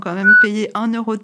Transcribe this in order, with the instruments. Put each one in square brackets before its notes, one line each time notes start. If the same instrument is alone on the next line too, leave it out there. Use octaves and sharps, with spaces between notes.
[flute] F#6